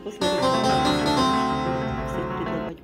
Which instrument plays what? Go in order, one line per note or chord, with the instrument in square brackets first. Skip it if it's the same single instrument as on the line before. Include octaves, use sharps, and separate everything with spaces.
[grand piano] F#3 [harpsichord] D4
[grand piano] C3 [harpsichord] C4
[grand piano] A3
[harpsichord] C4
[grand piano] D2
[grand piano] C3 [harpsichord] D4
[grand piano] A3 [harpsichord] D4
[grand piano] A3 [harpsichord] C4
[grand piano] A3
D2
C3
A3
A3
F#3
F#3
A3